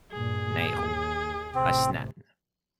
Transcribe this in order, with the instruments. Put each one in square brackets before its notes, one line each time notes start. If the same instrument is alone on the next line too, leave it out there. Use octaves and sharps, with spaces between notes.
[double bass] G2 A#2 [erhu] G#4
[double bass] D#2
[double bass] A1 C3 [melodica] C4